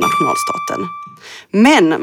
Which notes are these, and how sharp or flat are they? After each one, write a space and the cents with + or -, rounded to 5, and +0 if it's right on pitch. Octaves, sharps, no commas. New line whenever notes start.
D6 -10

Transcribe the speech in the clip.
nationalstaten. Men